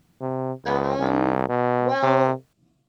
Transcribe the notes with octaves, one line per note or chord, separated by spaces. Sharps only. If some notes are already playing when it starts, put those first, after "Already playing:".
C3
C#2
C2
B2
C3